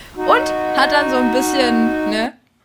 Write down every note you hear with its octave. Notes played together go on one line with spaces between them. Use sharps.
D#4 F#4